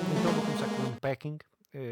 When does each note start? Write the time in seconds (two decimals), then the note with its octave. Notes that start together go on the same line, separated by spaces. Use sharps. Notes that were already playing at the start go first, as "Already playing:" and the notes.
Already playing: E3 F#3
0.16 A3
0.27 G#3 A#3